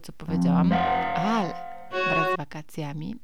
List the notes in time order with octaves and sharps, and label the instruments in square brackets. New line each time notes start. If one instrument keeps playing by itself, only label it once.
[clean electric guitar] F2
C5 F5 F#5
[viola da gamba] F#4 C#5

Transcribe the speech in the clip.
co powiedziałam, ale wraz z wakacjami